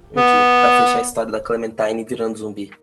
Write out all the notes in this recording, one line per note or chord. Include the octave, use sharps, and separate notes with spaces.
B3